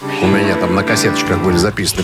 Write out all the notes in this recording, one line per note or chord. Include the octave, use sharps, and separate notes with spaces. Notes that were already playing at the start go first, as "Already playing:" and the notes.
Already playing: C#3 G3 D4
A3 E4 B4
G3 D4 G4